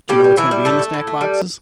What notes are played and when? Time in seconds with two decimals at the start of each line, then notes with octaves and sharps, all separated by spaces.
0.09 A2 G3 G4
0.24 G3
0.37 A2 E3 E4
0.51 G3
0.65 A2 A3 A4
0.79 A3
0.94 A2
1.07 A3
1.21 G3